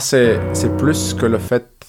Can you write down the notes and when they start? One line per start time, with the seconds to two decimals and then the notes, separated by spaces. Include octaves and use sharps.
0.23 D#1 B1 F#2 D#3 B3 C#5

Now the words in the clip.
c'est plus que le fait